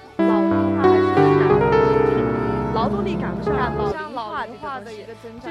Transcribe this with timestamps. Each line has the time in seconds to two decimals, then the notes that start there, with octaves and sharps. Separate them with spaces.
0.19 G3 E4
0.51 G2
0.84 G2 F#4
1.17 D3 G4
1.50 C2 G#4
1.61 A#4
1.72 A4
1.83 C2
1.94 A4
2.16 A#2
2.48 C2
2.81 G#3
3.13 F3
3.46 D2 G#4